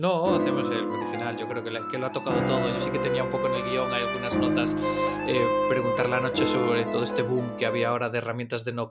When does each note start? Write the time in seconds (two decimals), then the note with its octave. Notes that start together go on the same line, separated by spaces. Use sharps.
0.25 G#2 F3 B3 D4 F4 C5
0.38 E5
0.50 D6
0.63 E6
0.76 D6
0.88 B5
1.01 G#5
1.14 F5
1.26 G#5
1.51 F6
1.78 E6
1.95 G#5
2.12 A5
2.28 C2 C3 F3 B3 D4 G#5
2.41 F5
2.54 E5
2.66 D5
2.79 C5
2.92 C5
3.04 B4
3.17 C5
3.30 C5
3.55 D5
4.31 G#1 G#2 F3 G#3
4.81 C5
4.94 C5
5.07 G#5
5.19 A5
5.32 C5
5.82 C5
5.96 B4
6.08 C5
6.21 B4
6.33 G#2 G#3 B3 F4 A4 F5
6.85 E5
6.97 G#5
7.10 B4
7.35 E5
7.39 D5
7.61 C5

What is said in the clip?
No, hacemos el bloque final. Yo creo que, que, lo ha tocado todo. Yo sí que tenía un poco en el guion, hay algunas notas, eh, preguntar la noche sobre todo este boom que había ahora de herramientas de no